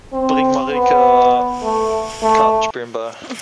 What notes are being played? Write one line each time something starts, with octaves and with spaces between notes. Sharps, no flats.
C4
B3
A3
A3